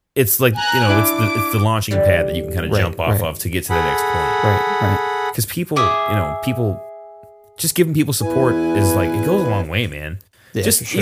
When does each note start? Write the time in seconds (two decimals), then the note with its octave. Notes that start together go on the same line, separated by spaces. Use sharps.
0.55 G#5 A#5 F#6
0.89 D4 E4 D6 D7
1.91 D3 E3 G3
3.70 G#4 A4 F#5 B5
5.76 G#4 E5 D6
8.21 E2 E4 B4 G#5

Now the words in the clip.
it's like you know, it's the it's the launching pad that you can kind of Right, jump off right. of to get to the next point. right, right. Because people, you know, people, just giving people support is like it goes a long way, man. Yeah, just sure.